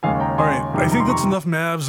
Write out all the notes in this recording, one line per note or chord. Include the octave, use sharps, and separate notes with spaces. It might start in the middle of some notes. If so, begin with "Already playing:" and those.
D#2 C#3 G#3 C#4 F5 G#5
G5 A#5
G#5 C6
F2 C3 D#3 G3
A#5
C6
A#5 C#6